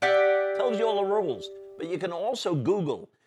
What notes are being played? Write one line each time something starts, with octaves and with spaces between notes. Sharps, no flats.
G4 D5 E5 F#5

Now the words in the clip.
Tells you all the rules, but you can also Google